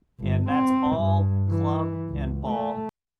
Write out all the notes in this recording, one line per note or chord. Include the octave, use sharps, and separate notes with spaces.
G1
C4
G2
E3
C#2
A3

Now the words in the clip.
and that's all club and ball.